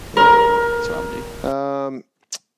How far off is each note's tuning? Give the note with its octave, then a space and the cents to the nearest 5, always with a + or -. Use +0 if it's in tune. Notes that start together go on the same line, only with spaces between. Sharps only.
A#4 +20